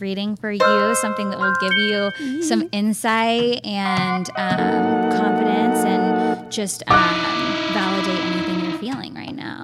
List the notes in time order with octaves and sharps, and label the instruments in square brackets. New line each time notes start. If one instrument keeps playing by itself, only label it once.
[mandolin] C5 [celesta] D#5 E6 F6
[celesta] C6 F6 G6
G6 C#7 G7
[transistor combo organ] F#5 C6 D6
D#5 F#5
F#3 A#3 D#4 A4 F#5
[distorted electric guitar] D#4 E4 [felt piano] D6 F#6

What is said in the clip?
reading for you, something that will give you some insight and um, confidence, and just um, validate anything you're feeling right now.